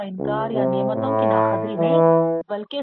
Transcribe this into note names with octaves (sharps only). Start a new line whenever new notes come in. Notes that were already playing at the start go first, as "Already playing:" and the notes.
C#2
C3
A2
E3